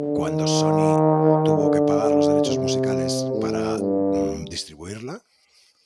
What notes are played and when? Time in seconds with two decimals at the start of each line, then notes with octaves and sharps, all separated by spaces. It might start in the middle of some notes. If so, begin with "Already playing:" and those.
Already playing: D3
0.23 D#3
1.56 D3
2.01 D3
2.46 C3
3.34 A2
3.77 G2